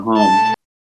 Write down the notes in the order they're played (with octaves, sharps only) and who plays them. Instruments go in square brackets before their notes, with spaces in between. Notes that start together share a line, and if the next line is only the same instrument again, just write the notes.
[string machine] B2 A3 E4 A4 [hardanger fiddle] A5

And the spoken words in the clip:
home